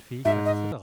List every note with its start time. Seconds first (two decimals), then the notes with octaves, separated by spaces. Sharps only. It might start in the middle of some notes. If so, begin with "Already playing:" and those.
0.25 G#2 E5
0.45 D#5